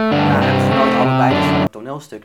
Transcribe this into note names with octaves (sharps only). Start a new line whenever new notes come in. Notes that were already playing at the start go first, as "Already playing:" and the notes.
Already playing: A3
G2 D3 D4
C3 C4
A3
C3
F#2 D3 D4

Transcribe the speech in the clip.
nou, en we genoten allebei dus van het toneelstuk.